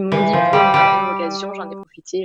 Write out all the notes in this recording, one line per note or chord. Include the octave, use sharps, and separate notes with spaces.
E3
F3
G3
G3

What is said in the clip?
mon diplôme par la même occasion, j'en ai profité.